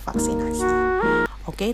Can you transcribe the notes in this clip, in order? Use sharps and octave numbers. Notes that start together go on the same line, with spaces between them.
D#2 D#3 A#3 D#4
F#4
F3 A#3 D#4 G#4 A#4